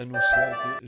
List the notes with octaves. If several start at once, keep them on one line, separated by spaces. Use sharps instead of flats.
D5 G5
E5
D5